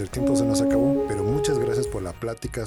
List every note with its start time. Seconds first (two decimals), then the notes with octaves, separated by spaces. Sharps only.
0.18 C#4
0.95 G#4